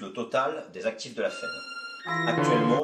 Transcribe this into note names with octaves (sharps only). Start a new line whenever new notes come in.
F6
E3 E4 F4 G#4 A#6
D3 B3 C#4 B4 C6